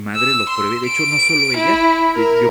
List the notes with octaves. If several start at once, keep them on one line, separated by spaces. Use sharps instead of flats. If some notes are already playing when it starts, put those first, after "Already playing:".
E6
C6
D7
E4
A#4